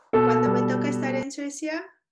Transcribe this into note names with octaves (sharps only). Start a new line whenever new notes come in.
B2 A4
G3